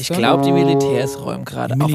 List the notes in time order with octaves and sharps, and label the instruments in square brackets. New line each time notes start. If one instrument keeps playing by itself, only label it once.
[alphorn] C#3